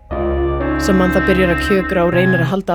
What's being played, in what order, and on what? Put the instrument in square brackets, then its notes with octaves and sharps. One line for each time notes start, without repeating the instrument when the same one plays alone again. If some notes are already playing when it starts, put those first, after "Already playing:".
[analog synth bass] C#2 [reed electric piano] F4 D#5 [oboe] D5
[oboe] C4 [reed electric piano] C#4 D#4 C#5
[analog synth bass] C3 [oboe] G#5